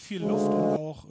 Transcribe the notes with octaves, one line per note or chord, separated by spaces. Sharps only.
D2 C#3 G#3